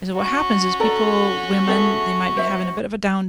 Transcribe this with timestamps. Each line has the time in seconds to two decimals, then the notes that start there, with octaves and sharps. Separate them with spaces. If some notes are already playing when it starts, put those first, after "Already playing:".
0.16 C#4 F#4
0.80 A4 D5 A#5
1.67 G#4 A4 E5
2.37 C5 E5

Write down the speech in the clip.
so what happens is people, women, they might be having a bit of a down